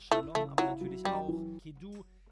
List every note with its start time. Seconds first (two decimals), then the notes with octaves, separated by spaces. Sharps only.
0.12 A3 E4
0.35 C#3 A3
0.58 F#3 E4
0.81 F#3
1.05 F#2 G3
1.28 E3